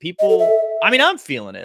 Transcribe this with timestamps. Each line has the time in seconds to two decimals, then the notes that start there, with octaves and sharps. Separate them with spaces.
0.19 D#5
0.29 A4
0.39 E5